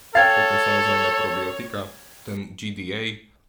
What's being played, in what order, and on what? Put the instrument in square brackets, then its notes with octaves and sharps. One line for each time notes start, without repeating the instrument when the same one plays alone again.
[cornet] A4 [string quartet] C#5 [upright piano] F5 G5 [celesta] G#6 A6